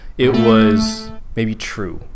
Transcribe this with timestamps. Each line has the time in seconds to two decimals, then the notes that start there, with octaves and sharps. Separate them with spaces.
0.21 A2
0.27 B2
0.33 A3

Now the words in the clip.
it was maybe True.